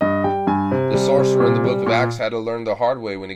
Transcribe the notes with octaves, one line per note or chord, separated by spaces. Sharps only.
G2 D#5
G3 G5
G2 G#5
C3
G3
C3
A#2
G3
A#2